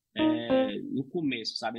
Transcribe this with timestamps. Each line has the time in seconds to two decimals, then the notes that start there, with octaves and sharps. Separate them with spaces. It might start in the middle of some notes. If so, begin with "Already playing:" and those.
0.19 D#4
0.50 C4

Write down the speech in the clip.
é, no começo, sabe?